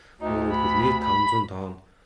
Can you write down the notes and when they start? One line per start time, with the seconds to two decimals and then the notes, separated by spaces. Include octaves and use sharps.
0.21 D2 D#4
0.51 B5
1.04 B5